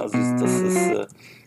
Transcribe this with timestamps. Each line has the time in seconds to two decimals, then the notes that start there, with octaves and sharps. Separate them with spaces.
0.14 B2
0.45 F#3
0.76 F4